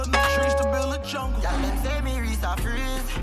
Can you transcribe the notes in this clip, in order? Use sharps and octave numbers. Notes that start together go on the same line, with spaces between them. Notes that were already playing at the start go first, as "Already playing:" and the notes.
C#5 G#5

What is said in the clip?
Enough trees to build a jungle. Gyal them say me wrist a freeze,